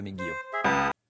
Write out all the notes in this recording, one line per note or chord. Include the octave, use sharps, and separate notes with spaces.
C5
G#4 E5
C#2 B4 A5 D#6